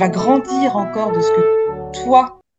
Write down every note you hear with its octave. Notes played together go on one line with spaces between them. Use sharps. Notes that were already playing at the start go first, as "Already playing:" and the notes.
Already playing: B2 A3
A4
B2 B3 F#4
E4
A2 A3 A4
D2 D3 F#3
F#4